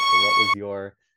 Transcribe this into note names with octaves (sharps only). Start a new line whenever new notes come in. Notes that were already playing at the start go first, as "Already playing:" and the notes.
Already playing: C#6